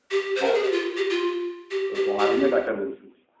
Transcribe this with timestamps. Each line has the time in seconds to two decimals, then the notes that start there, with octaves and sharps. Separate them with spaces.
0.11 G4
0.36 C5
0.45 A#4
0.54 G#4
0.63 G4
0.72 F4
0.97 G4
1.10 F4
1.71 G4
1.95 G4
2.19 G4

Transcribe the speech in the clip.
ngomel Terus wong alimnya kadang lucu.